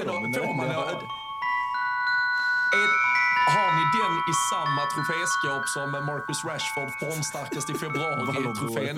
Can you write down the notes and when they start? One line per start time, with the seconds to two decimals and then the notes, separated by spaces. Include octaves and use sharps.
0.13 A5 C#7
0.45 A5
0.77 C#6
1.10 C#6
1.42 B5 B6
1.74 F#6
2.07 F#6
2.40 F#6
2.72 E6 C#7
2.93 D7
3.04 B5
3.15 B6
3.36 B5 A6
3.68 E6
4.01 C#6
4.33 C#6
4.66 C#6 A6
4.98 F#6
5.31 C#6
5.63 G6
5.96 G6
6.28 A5
6.61 A5 C#7
6.93 A5
7.25 G6
7.57 D6
7.90 E6 C#7
8.22 C#6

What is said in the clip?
då, då? man, är, är, har ni den i samma troféskåp som Marcus Rashford formstarkast i februari-trofén